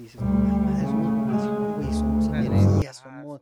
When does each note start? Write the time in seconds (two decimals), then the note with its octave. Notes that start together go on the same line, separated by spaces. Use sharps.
0.18 D2 G3
0.80 C#3 A3
1.28 G#3
1.81 D2
2.44 F#1 G2